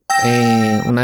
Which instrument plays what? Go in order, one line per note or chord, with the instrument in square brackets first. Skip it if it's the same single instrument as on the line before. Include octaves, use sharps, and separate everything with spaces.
[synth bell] G5 E6 A#6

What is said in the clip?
eh, una